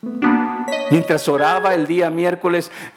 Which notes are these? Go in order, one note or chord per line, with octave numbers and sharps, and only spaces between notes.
A3 B3
A#3 B3 D4 F#4 A5
C#5 D#5 B6
G#4 G#6
B4